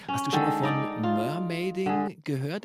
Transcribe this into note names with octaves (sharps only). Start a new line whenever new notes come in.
C#4
D3 D#3 G#3 A4
D#4 D5
F4
D3 G#4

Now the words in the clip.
Hast du schon mal von Mermaiding gehört?